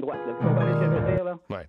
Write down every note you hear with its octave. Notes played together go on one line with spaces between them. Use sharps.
F4 G#4 B4
B2 D#3 G3 G#3 A#3 B3
C6 D#6 F6 G#6
A#1 D#2 G#2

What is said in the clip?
droite vous comprenez ce que je veux dire là?